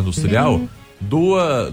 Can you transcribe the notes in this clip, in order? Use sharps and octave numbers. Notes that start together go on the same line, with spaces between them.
D#3
G#3
B3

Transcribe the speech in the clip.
industrial, duas,